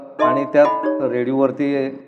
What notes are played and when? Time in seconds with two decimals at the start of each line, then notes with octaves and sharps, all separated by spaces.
0.19 D#4 A4 D#5 E5 A5 C6
0.64 E4 A4 D#5 F#5 G#5 B5
0.83 D#4 G4 C#5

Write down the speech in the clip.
आणि त्यात रेडिओवरती